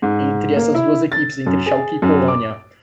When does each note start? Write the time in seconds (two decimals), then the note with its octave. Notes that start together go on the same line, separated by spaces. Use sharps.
0.02 G#2
0.57 A#3
0.75 E4
1.12 A6
1.47 F#2
1.66 G#4
2.02 F#2
2.28 D6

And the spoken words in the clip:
entre essas duas equipes, entre Schalke e Colônia.